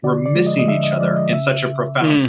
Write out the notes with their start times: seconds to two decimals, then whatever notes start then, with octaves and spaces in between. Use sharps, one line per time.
0.04 D3 D5
0.26 D5
0.36 F3 G#3
0.47 D#5
0.59 D#5
0.68 D3 E5
0.84 D#5
1.00 F3 G#3 D5
1.16 D#5
1.33 C#3 E5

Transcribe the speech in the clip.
we're missing each other in such a profound mm.